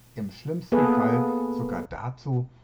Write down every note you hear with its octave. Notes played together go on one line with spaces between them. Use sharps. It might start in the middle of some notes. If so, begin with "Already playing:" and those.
A#3 B3 G#4 A4 B4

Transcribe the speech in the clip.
im schlimmsten Fall sogar dazu,